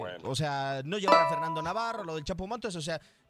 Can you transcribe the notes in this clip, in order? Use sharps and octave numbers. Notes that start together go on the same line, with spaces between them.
D5 E5 B5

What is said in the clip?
o sea, no llevar a Fernando Navarro, lo del Chapo Montes, o sea,